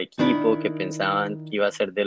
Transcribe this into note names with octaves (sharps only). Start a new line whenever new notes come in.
D#3 D4 E4